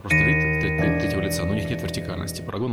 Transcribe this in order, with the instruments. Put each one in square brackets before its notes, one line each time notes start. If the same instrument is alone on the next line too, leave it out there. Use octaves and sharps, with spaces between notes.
[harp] D#2 [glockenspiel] A#6 C#7 D#7
[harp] E1 D5 G#6